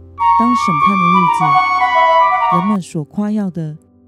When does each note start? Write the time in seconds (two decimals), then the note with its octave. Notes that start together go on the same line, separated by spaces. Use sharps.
0.19 A#5 C#6
0.60 D6
0.80 C#6
1.14 B5
1.27 A#5
1.40 F#5 C#6
1.54 F#5
1.80 F#5 B5
1.94 E5
2.07 E5
2.21 D6
2.31 F#5
2.41 A#5
2.50 C#6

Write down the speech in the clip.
当审判的日子，人们所夸耀的